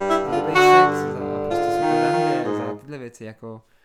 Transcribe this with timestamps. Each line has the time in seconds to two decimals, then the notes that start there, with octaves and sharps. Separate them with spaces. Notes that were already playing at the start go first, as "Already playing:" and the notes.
Already playing: G2 G3
0.08 E4
0.24 D3
0.32 F4
0.55 D3 F#4
0.86 G2
1.18 D3
1.49 G#2 F4
1.80 D#3
2.12 D#3
2.43 G#2